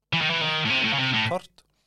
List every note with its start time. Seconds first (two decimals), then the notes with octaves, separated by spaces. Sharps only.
0.13 E3
0.22 D#3
0.30 E3
0.41 D#3
0.66 A2
0.70 C3
0.85 A2
0.94 C#3
1.00 C3
1.14 A2